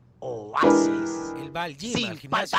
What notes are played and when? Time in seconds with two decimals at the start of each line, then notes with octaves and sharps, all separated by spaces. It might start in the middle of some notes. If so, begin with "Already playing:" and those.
0.62 E3 G#3 D4 G4 A#4 B4